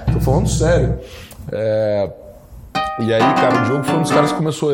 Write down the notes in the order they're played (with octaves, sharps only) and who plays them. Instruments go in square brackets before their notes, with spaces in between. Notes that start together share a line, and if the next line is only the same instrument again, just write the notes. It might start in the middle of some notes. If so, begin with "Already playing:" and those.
[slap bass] B1 A2 D#3 E3
[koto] D#5 G5
F3 B3 C4 E4 G4 D#5
C4 D#4 F#4 C5
D4 F4
D3 F#3 A5
A#3 B3 D4 D#4 A4